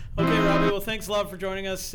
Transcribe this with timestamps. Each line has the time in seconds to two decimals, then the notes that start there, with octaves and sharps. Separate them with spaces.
0.19 E3
0.23 C4
0.28 D#4